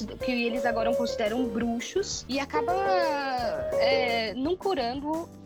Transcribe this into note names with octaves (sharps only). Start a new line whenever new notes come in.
C5
C#5
D#5
C#5
C5
A#4
A#4
C5
C#5
D#5
D#5
C#5
C5
A#4
C5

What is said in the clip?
que eles agora consideram bruxos, e acaba é, não curando